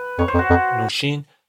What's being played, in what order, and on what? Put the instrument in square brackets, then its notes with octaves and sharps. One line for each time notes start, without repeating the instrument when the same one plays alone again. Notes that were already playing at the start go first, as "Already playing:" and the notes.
Already playing: [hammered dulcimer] B4
[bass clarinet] F2 [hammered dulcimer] C#5
[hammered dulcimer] C5
[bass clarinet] F2
[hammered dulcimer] F#4
[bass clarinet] F2